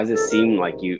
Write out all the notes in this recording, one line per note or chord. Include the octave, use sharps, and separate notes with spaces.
C#2 C3 D#3 A4
A#4